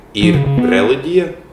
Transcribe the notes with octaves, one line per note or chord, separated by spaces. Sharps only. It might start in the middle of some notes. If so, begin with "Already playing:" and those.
F3
C#3
C#3
B3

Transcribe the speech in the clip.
ir reliģija,